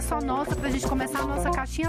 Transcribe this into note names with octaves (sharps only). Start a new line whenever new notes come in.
A#3
B2
B2
B2
C3
C3
C3
F3
F4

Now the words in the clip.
só nossa pra gente começar a nossa caixinha